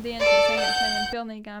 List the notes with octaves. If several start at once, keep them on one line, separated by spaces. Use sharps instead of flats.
A4 D5
F#5 G6